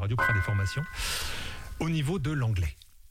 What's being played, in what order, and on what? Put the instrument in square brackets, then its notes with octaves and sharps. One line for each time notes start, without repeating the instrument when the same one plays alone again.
[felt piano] C6 F#6 G6 B6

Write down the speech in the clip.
radio pour faire des formations. Au niveau de l'anglais.